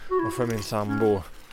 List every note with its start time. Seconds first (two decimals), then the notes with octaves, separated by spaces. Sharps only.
0.11 F#4
0.19 E4
0.85 C#4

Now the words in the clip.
och för min sambo